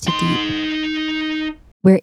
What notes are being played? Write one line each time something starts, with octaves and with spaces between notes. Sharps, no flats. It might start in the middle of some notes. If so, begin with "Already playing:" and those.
D#4 C6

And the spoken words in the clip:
to deep, where